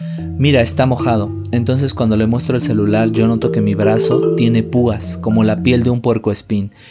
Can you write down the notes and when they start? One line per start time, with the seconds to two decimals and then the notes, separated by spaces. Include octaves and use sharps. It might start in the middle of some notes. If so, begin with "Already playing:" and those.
Already playing: E3
0.18 F2
0.46 F2
0.72 D3
1.00 G2 E4
1.26 G2
1.53 G2
1.80 E2
2.07 E2
2.34 E3
2.61 E3 D4
2.88 E3 E4
2.96 F4
3.03 E4
3.15 E2 E4 G4
3.42 E3 G4 A#4
3.69 E3
3.82 G4
3.90 A4
3.96 E3 G4
4.04 A4
4.11 E4 G4
4.23 E3 F4 A4
4.50 F2
4.77 F2
5.04 F3
5.32 F3
5.58 F2